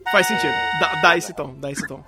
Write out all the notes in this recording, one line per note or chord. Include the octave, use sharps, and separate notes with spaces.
F#5 A#5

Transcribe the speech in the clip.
Faz sentido. Dá, dá esse tom, dá esse tom.